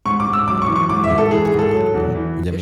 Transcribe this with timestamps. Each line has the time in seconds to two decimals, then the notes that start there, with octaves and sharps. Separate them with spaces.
0.06 G#2 C#6
0.20 D6
0.27 G#2
0.33 E6
0.47 F#2 D6
0.62 C#6
0.68 E3
0.76 C#6
0.89 G#2 D6
1.04 E5
1.10 G#2
1.18 A4
1.31 E3 G#4
1.45 G#4
1.52 G#2
1.59 A4
1.73 F#3
1.94 E2
2.15 E3